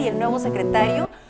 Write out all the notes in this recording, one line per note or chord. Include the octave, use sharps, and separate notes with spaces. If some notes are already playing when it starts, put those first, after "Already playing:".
Already playing: D3 A3 E5
F#3
B3
B2
F#3
B2 E5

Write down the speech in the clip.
y el nuevo secretario,